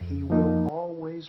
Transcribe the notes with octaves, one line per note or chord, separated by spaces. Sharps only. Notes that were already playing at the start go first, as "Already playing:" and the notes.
F2
F3 A#3 D#4